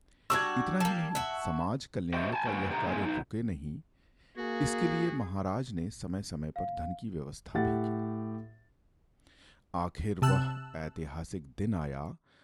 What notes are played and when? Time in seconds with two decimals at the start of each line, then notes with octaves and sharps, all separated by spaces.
0.30 G3 D4 F#4 C#6 E6 G#6
0.80 G3 A#3 A5
1.15 F#4 E5
2.14 F#4 G4 C5 D#5 E5 G5
2.33 G#5 A5
2.46 A3 F#4 A#4 B4 G5 G#5
2.69 G#2 B2 D3 G4 G#5 A#5
2.85 A#2 G#3 A3 C4 G#5
3.05 B2 F#3 D#4
4.37 A#3 F#4 G#4
6.56 F5
7.54 A2 G4 F#5 A6
10.22 C3 A5 E6 F#6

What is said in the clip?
इतना ही नहीं, समाज कल्याण का यह कार्य रुके नहीं इसके लिए महाराज ने समय समय पर धन की व्यवस्था भी की। आखिर वह ऐतिहासिक दिन आया